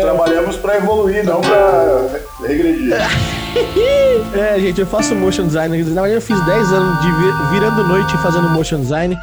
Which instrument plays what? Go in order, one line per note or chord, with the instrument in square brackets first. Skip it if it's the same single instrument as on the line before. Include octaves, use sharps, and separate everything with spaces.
[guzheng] F#4
C#4 F#4 G4
[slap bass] A1 [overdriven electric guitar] A3 F4
[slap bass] C3 [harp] D4
[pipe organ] D#3 C4 A#5 D6 F#6 G6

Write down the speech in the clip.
Trabalhamos pra evoluir, não pra regredir. é, gente, eu faço motion design. Na verdade, eu fiz 10 anos de vi- virando noite fazendo motion design.